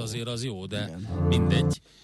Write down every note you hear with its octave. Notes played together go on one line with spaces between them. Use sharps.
F2 D3